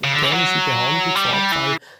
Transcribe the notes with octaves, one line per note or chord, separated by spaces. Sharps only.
C#3
D3
E3
F#3
G3
G3
E3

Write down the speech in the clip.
Thermische Behandlung von Abfall